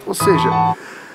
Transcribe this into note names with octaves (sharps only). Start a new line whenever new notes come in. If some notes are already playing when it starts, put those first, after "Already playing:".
G#2 E3 B5 D#6
A5 C#6
F#5 A5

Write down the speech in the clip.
Ou seja,